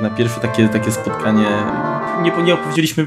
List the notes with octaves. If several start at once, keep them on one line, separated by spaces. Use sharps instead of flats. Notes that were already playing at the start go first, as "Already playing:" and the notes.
Already playing: D5
A3
A3
A3 C5
A3
A#2
D#3 C5
D#2 A4
G4
D#2
G4
D#4
D#2 F4
D#2 D4
A3 F4
A3 G4
D#2
D#2
D#2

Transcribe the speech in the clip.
na pierwsze takie, takie spotkanie, nie, nie opowiedzieliśmy